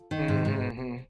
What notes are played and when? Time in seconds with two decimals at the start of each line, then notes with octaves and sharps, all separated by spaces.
0.11 D#3
0.28 G#2
0.45 G#2